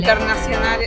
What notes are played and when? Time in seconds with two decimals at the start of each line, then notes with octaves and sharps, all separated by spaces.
0.04 B3 C4 C#5 D#5 G5 A5
0.19 A3 C4 D4 F4 G4
0.33 F3 C4 F#4 D5 F#5
0.52 A3 B3 C#4 F4 D#5
0.64 C4 G4 A4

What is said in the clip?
Internacional.